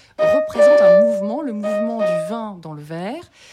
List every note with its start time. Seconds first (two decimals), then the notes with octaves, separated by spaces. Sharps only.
0.19 D#5
0.56 D5
1.64 D#5
2.00 D#5